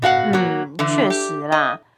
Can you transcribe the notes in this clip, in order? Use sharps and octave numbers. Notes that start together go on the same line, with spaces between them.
B2 F#4 F5 F#5
F#3 A#3 F#4
D3 E3
G4
D#5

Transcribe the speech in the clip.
嗯，确实啦。